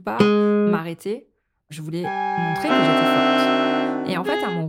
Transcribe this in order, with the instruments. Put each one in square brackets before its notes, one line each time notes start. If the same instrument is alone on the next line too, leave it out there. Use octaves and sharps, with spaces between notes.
[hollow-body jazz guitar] G#3
[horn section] G3 G5 G#5
[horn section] D#3 D4 F#4 [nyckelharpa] C4 E5
[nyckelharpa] G#4